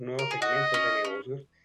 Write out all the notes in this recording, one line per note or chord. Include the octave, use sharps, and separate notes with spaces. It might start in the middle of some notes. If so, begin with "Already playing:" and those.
A#4
G#4
F#4 D#5
C#4
C#4